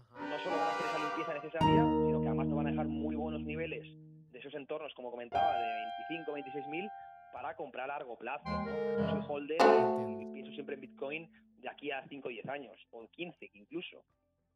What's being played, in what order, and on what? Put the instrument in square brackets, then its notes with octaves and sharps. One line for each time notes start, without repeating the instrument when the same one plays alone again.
[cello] D4 G4 [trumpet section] A#4 B4
[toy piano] D4 D5 [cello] G4 F5 [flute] D6
[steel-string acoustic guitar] D#2 A#5 [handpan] D#3
[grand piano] F5 G5
[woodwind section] D#2 E3 G#3 G5 C6
D3 G#3 A#4
F#2 C#3 E3 G3 G#3
[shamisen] A3 F#4 C5